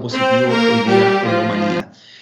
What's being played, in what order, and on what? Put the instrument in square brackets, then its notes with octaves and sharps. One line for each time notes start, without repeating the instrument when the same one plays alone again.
[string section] C4 C5
A#3 A#4
G3 G4
F3 F4